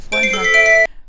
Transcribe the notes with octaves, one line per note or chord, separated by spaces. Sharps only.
C5 D7
C7
A4 C7
B6
E5 D7
B6